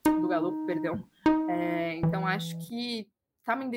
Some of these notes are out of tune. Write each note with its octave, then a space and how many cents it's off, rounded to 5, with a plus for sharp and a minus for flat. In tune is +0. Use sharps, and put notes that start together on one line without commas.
D#4 +5
D#4 +20
E3 +15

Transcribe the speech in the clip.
do Galo, perdão. É, então acho que está